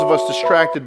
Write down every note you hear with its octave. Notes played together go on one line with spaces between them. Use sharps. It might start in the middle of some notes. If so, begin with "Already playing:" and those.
Already playing: F#4 C#5 E5 A5 C#6
B4 E5 B5